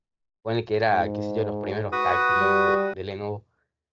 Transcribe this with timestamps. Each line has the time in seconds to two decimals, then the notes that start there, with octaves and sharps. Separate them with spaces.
0.89 G#2
1.92 F#4 B4 D#6
2.38 G3